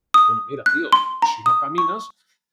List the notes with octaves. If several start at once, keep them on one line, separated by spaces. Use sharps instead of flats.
D#6
F#6
C6
A#5
D#6
C#6